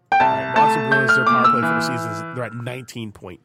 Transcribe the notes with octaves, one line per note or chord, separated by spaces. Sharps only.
G5
C2 A5
A3 A5
A3 G6
F6
A#2 D6
E6
E3